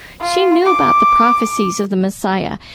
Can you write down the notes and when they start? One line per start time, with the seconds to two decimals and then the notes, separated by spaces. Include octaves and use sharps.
0.20 F4
0.65 D6